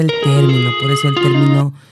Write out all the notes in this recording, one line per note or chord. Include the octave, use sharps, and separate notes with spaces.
A#4
G#4
F4
G#4
F4
D#4